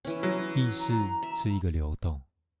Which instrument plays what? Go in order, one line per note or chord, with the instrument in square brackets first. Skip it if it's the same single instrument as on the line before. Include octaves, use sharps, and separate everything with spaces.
[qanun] E3 C#4
[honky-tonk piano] F#3
[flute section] A#5
[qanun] E5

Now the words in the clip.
意识是一个流动，